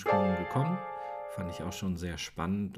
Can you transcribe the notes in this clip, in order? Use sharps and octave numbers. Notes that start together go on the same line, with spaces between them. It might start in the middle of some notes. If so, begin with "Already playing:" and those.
G#4 A4 C5 D5 F5 A5